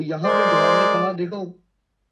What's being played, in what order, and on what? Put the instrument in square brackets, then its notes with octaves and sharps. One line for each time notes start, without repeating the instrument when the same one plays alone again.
[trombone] G#3 [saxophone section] A#4 C5 [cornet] D5